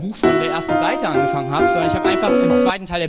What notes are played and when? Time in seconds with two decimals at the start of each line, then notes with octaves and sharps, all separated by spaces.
0.23 E4 F#4
0.69 D#4 F4
1.14 F4 G4
1.59 F4 G4
1.82 D#4 F4
2.04 E4 F#4
2.27 B3 C#4
2.50 B3 C#4